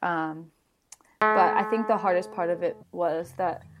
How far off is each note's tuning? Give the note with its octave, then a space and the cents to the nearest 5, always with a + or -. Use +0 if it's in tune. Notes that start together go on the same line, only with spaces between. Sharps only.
A3 -40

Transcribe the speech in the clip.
Um, but I think the hardest part of it was that